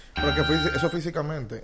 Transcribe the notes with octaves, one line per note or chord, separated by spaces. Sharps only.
D2 G5 F6 G6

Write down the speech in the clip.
Pero que eso físicamente.